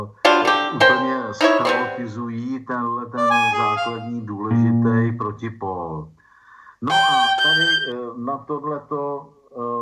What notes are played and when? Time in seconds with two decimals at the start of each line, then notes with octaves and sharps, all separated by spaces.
0.25 F#3 G3 D4 F4
0.45 D3 G4
0.80 C#4 A#4 C5 G5
1.41 D#4 E4 C#5
1.65 G3 B3 C4
3.16 D5
3.31 G#5
3.53 G#4
3.76 F5
4.51 A#2
6.90 G5
7.39 G6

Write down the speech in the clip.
úplně schaotizují tenhle ten základní důležitý protipol. No a tady na tohleto